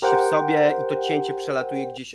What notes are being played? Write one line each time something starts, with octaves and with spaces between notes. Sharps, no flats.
G4 A#4 C5 F#5 G5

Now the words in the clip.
się w sobie i to cięcie przelatuje gdzieś